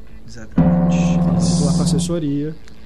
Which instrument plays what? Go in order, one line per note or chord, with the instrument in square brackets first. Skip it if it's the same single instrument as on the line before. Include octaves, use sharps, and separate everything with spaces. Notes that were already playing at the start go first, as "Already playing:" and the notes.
[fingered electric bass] D#2 F3 B3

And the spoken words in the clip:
Exatamente. Falamos Eles- lá com a assessoria.